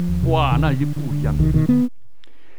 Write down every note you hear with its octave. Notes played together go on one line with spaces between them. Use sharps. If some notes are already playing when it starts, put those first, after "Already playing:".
Already playing: F3
D#2
C3
C2
C2 D#3
C3
D3
D3
D3
D2
C2 D#3
B2 D#3
D3 B3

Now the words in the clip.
哇，那就不一样的。